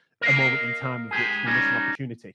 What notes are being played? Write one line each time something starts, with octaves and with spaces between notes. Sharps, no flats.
A#4 D#5 F5
G#3 G4 G#4
G3 C#4 D#4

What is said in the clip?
a moment in time of which we miss an opportunity.